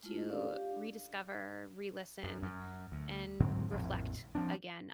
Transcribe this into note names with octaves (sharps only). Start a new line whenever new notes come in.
G#3 A3 E4 F4
D#5
C#4 D4 G4 A4 D5 F5
G4 F5
D4
F#2
F#2
D2
G#2 D3 F#3 C4
A#1 F2 A2
F3 C4 D4